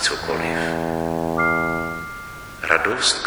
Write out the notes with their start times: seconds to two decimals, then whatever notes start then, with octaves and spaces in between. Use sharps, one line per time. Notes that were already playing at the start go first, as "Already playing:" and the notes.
0.19 E2
1.37 D6 F6 C7